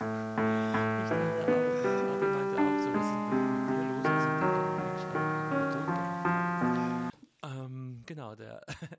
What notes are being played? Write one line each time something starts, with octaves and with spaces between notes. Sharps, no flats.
A2
A2
A2
E3
B3
G3
G3
D4
G#3
C3
C3
D#3
F#3
F#3
D#3
C#4
F3
F3
B2